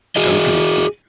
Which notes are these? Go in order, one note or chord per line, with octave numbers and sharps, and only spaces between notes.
F#4 G#4 D#5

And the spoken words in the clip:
конкретный